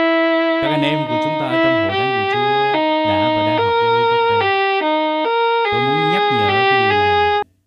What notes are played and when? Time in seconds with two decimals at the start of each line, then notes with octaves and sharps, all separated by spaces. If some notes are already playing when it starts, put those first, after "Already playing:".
Already playing: E4
0.66 D#4
1.08 D#4
1.50 E4
1.91 G4
2.33 G#4
2.74 D#4
3.58 A#4
4.41 G4
4.83 D#4
5.24 A#4
5.65 G#4
6.49 G4
6.90 G#4